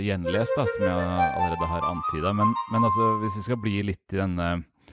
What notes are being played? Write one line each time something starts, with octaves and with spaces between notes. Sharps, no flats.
C5
A#4
C5
A#4
C5
D5
G5
A5
C6
D6
D#6
D6
C6
A#5
C6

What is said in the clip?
gjenlest, da, som jeg allerede har antyda. Men, men altså, hvis vi skal bli litt i denne